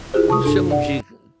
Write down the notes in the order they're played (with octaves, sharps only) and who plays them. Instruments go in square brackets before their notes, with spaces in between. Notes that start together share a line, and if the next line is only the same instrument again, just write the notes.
[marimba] E4 F4 G4 G#4 C5
C3 A5 C#6 D#6
G2 D4 A4
D5 F#5